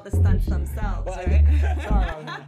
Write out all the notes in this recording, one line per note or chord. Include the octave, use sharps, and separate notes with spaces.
F2
E1
C#2
F1
D2
G#1